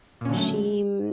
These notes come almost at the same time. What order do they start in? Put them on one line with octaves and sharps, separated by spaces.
A#2 C#4 D3 F#3 A3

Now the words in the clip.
și